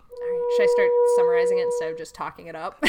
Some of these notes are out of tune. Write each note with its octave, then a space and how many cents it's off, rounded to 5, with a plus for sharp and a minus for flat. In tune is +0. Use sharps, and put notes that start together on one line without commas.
B4 -35